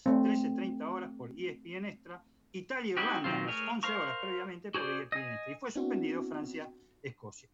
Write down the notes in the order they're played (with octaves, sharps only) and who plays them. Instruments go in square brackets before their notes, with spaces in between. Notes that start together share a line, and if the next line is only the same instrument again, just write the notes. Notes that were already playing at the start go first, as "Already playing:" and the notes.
[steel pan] A3 C4
[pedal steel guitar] C4 D#4 E4 F#4 G4
D#3 F#3 C4 F4
A3 G#4 A#4 C#5
A#4 C5 F5 A#5 C#6
F#4 G#4 C5 D5
D#5 G#5
[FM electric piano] B3 C4 D4 E4 F#4